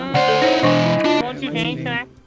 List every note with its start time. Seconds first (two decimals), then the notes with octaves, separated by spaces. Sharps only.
0.14 D2 C5 D5 F#5
0.28 A4
0.42 D#4 E4 C5 C#5
0.63 B2 E3 D4 C5 D#5 C#6
0.85 E4 D#5
1.05 D4 F4 A5